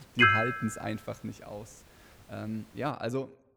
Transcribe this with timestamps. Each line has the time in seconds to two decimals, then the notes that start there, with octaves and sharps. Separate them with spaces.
0.19 E6 G6 G#6 C7 D#7 F#7